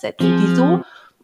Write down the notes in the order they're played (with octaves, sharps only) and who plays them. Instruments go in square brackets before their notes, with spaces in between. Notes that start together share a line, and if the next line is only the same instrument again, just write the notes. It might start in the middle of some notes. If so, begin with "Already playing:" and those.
[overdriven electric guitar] F3 [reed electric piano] C4 G#4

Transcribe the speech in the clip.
setzen, die so